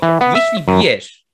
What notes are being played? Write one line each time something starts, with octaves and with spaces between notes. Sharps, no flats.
E3
B3
E5
F#2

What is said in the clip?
to, jeśli wiesz,